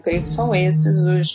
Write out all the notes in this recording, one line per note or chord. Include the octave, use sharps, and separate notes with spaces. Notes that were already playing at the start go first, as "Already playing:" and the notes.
D3 D#3